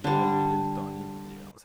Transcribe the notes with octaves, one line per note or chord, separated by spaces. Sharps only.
D3 G3